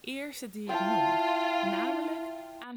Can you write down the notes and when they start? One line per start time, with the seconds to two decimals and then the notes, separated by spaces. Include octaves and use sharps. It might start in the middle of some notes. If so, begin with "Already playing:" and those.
0.69 E4 F4 G5 A5